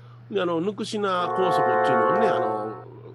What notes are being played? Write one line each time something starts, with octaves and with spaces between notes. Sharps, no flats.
A#3 F4 F#4 A4 A#4 C5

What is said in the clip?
えで、あの、ぬくしな高速っていうのをね、あの、